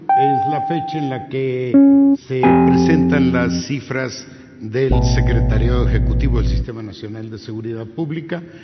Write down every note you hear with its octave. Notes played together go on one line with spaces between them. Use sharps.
G5
C#4
F2 C4 G4 G#5
A1 B2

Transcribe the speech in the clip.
es la fecha en la que se presentan las cifras del Secretariado Ejecutivo del Sistema Nacional de Seguridad Pública.